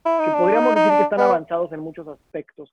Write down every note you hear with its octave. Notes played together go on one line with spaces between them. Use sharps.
E4
D#4
D4
D#4
D#4
D4
B3